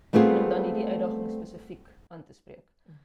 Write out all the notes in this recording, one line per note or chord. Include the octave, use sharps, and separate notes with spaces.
G3 A3 B3 C4 F4 G#4